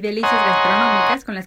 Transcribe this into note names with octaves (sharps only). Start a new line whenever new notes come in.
C#5 D#5 F#5 G#5 A#5 C6